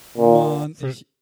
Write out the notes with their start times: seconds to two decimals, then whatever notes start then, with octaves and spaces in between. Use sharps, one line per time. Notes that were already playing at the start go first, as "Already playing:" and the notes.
0.17 A#2